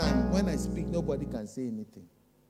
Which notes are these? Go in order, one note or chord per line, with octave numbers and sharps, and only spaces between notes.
B1 G#3